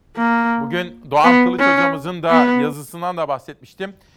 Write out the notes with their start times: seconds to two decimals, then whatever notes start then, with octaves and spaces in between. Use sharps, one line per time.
0.17 A#3
1.24 B3
1.59 C#4
2.30 B3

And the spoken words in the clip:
Bugün Doğan Tılıç hocamızın da yazısından da bahsetmiştim.